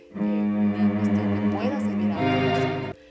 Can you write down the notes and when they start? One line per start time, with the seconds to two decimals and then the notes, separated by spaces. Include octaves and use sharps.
0.14 G#2
2.17 G#1 C3 D#4 F5